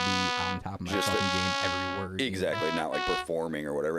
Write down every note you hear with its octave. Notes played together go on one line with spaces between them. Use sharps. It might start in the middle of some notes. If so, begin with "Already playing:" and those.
Already playing: B3
C#4
E4
F#4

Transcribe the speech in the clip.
be on top of my Just a- fucking game every word. you know? exactly not like performing or whatever.